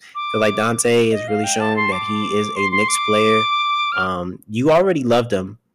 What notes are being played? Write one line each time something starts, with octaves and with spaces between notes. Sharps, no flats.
D6
D#5
F5
G5
A5
C6
D6
C6
C6
D6
F6